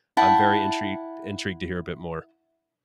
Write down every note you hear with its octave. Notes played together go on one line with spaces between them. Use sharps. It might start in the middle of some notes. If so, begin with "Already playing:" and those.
E4 F#5 G5 A5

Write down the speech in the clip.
I'm very intrigued intrigued to hear a bit more.